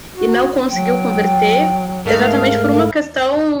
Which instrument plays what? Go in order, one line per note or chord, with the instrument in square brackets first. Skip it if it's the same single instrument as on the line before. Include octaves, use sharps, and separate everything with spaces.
[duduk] F#4
[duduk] F#3 [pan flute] G5
[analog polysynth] G#2 A3 F5 [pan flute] A#4
[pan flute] A#4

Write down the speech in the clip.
e não conseguiu converter exatamente por uma questão